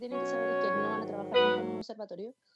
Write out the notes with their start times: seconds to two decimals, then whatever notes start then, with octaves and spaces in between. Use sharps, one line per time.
0.12 B2 F#3 C#4 C#5
0.73 G#2 D#3 F#3
1.33 G#2 F#3 B3 B4